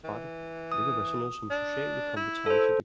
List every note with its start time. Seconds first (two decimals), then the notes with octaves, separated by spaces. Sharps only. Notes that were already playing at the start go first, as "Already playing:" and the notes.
0.04 E3
0.72 D#6
1.50 D4
2.16 E4
2.46 A4 C5